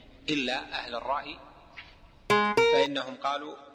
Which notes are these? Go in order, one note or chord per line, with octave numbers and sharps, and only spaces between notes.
G#3
A#4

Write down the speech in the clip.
إلا أهل الرأي فإنهم قالوا